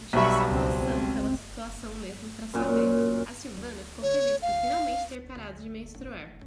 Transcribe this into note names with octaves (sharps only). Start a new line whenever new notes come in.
B1 G3 E5 B5 C#6
C#2 C4
F#2 A#2
C#5
F5